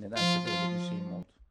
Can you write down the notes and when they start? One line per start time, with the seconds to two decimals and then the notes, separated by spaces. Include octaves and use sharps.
0.16 F3 F4
0.46 F3 F4